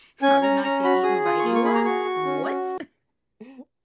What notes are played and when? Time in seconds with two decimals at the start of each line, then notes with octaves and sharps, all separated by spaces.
0.22 C#4 G#5
0.43 C#4 A#5
0.63 C#4 A#5
0.83 F#4 B5
1.03 G#4 D#6
1.25 F4 D#6
1.39 C#6
1.45 A#3 D#6
1.55 C#6
1.64 G#4 B5
1.75 A#5
1.85 F#4 C#6
2.05 F#4
2.25 C#4
2.46 F#4